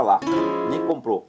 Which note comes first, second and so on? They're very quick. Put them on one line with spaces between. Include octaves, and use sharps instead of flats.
C#4 E4 F3 G#3